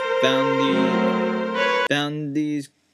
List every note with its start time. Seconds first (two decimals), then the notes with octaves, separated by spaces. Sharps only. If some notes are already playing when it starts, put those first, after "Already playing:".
Already playing: A#4 C5
0.67 F#3 A3 C4
1.55 B4 C#5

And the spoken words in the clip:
found the found these